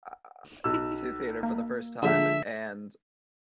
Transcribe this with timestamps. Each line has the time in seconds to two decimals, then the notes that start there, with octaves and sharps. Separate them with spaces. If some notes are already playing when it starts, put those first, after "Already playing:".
0.64 B1 E6
1.43 A#3
2.03 D3 F3 G#3 A#3 E5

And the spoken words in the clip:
uh, to theater for the first time. And